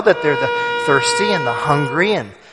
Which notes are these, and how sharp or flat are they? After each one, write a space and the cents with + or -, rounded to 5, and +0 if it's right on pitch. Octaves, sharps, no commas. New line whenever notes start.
A#4 +40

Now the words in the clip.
that they're the thirsty and the hungry and